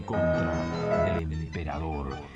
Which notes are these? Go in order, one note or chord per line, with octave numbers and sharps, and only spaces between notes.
E2 D#5
E2
E2
E1
D#5
C#2 E5